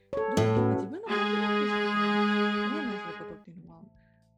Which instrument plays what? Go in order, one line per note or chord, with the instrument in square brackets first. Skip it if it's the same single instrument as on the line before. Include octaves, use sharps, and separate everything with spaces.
[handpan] A4 C#5
[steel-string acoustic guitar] A2
[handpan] C#4 F#4 B4
[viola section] G#3 G#4